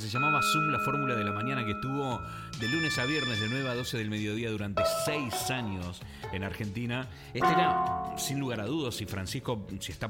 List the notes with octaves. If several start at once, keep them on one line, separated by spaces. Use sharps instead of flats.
G#3 E6 F6 D#7
D6 A6
E5
F3
F#4
A#5
A4
F2 F4 F#4 F#5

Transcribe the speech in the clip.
se llamaba Zoom, la fórmula de la mañana, que estuvo de lunes a viernes de 9 a 12 del mediodía durante 6 años en Argentina, este era sin lugar a dudas, si Francisco, si está